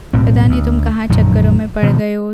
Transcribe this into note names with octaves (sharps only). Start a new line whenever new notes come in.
B1 A2 C4
D2
A#1 F#2 D3 D#3
B2 D#3 F3